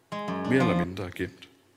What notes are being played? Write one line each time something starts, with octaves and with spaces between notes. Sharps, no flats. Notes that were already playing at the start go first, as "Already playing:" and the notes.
G#3
F#2
D4
F3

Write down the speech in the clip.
mere eller mindre gemt.